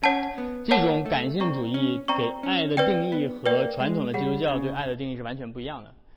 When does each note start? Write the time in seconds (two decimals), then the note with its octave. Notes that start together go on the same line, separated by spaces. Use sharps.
0.03 C#4 C#5 F#5 A5
0.38 B3
0.71 A#3 C#5 F#5 A5
1.06 A3
1.40 C4 D5 G5 A#5 C#6
1.74 C#4
2.08 C4 D5 G5 A#5 C#6
2.43 C#4
2.77 C4 B4 D5 G5
3.12 B3
3.46 A#3 B4 D5 G5
3.80 G#3
4.14 G3 G#4 C#5 F#5
4.48 C#3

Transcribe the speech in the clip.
这种感性主义给爱的定义和传统的基督教对爱的定义是完全不一样的。